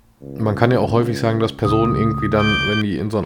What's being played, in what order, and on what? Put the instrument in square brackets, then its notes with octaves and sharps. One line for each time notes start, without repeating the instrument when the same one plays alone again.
[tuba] C#2
[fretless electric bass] C#2 A2 C#3 [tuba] A3 [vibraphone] D#6
[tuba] G1 [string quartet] D6 G6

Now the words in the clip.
man kann ja auch häufig sagen, dass Personen irgendwie dann, wenn die in so ein